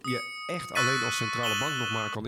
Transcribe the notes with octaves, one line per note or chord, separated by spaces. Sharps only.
D#6 C#7
C#6 E6 F#6 A6 B6 D#7
D#7 E7 F#7 G7